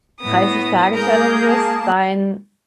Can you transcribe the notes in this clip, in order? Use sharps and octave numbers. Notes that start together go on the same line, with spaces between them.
A2 B3 D#6
G#3 A#3 G#4 A#4 G6
A5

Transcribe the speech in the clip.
30-Tage-Challenges dein